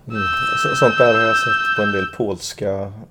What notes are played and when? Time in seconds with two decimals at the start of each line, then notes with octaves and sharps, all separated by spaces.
0.13 E6 G6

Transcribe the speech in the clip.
Mm. Så, sånt där har jag sett på en del polska